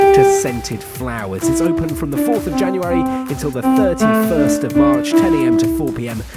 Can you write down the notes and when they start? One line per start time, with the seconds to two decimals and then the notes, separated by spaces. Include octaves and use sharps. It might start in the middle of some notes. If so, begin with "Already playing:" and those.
Already playing: G4
1.41 E4
2.15 D4
2.52 C4
2.89 C4
3.63 C4
4.00 A3
4.37 D4
4.75 D4
5.11 E4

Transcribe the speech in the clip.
to scented flowers. It's open from the 4th of January until the 31st of March, 10am to 4pm.